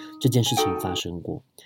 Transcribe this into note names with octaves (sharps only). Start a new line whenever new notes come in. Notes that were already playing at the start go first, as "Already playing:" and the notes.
Already playing: D#4
G#5
D#4 F#4 A4 G5